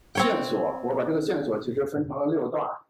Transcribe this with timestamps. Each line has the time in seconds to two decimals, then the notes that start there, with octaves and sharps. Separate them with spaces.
0.15 C4 C#5 G5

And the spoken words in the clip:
线索，我把这个线索其实分成了六段